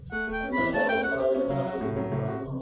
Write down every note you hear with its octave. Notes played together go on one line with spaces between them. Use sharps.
A3 F#5
A3
G5
C#4
B5
E3
A3 A5
A3 G5
C#4 F#5
G4
C#4
F#3
F#4
A2
F#3
A2
F#4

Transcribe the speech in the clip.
أما بعد قال الحافظ رحمه